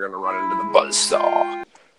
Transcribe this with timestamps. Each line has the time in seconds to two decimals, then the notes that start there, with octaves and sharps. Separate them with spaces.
0.24 E4
0.67 G#3
1.07 F4 G5